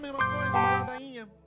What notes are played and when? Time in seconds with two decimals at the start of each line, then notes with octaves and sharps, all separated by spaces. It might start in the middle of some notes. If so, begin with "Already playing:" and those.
0.19 F#2 A#2 C5 C6 D6 G6
0.54 G4 F#5 G5 A5